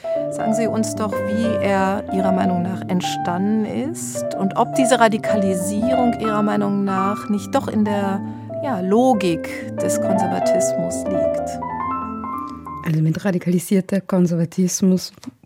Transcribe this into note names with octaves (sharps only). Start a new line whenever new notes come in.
E5
D3 D5
D3
F5
D4 E5
A2
D4
G2
G2 C5
G2
C3 D5
C3
F2
F2
D4 F5
E5
G2 F5
B3 F5
A2
D3
D3
D4 G5
A2
D4
C3
B2
B2
B2
B2 D5
E5
D3 F5
D3
D3 F5
E5
D3 F5
D4
C3
E5
G2 D5
G2
D4
E2
E5
D4 F5
C3
D3 E6
D3
C3
C3
B2 E6
D6
B2 E6
C4
G2
A2
A2
C4 A5
G5
A2 A5
D4
A2
C3 E5
C3
C3
C3
F2 C5
F2
D4
A2
D4 D5
A2
E5
C3 F5
A5
G5
C3
F5
B3 E5
C3
C4
F2
D4 D5
E5
E2 D5
C4 F5
E2
B5
B3 A5
C6
F2
E6
A3 E6
F2
C6
D4 D6
E2
D3 C6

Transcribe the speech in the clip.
Sagen Sie uns doch, wie er Ihrer Meinung nach entstanden ist und ob diese Radikalisierung Ihrer Meinung nach nicht doch in der ja, Logik des Konservatismus liegt. Also mit radikalisierter Konservatismus,